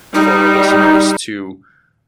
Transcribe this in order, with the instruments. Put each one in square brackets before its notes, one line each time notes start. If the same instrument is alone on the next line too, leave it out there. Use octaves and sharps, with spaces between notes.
[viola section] G3 [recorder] D#4